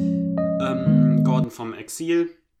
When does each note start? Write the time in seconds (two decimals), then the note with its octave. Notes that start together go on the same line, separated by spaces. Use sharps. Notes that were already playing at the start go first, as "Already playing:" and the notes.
Already playing: F3 G#3 C#4 C#5
0.38 D#5
0.86 D#3 G#3 B3